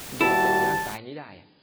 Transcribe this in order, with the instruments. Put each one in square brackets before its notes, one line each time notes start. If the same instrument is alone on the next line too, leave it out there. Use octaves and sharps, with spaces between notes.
[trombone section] D#2 G3 F#4 [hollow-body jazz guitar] E4 [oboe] A5